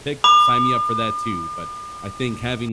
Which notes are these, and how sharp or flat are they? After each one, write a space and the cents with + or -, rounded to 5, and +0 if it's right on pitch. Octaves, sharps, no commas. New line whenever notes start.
B5 -5 D6 +45